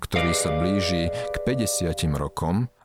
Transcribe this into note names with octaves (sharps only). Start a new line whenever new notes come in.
G4 G#4 B4 D5 D#5 F5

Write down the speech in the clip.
ktorý sa blíži k 50 rokom,